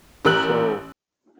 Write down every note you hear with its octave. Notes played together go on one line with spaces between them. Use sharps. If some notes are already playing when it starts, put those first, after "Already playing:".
A1 G4 A#4 E6 F#6 F#7